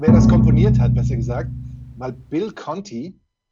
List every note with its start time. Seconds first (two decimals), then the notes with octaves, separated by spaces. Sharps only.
0.08 D1 B1 B2 A3